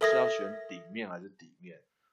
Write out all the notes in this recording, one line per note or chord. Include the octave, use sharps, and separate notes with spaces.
A4 A#4 E5 D#6 G#6 A#6